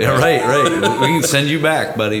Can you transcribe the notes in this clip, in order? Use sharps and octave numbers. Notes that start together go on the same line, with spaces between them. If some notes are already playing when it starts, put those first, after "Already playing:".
D5
F#5
A5
D6
E4
A5
A#5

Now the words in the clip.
Yeah, right, right. We can send you back, buddy.